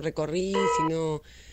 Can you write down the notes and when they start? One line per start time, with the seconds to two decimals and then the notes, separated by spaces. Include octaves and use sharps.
0.55 A#4 B5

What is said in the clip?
recorrí, sino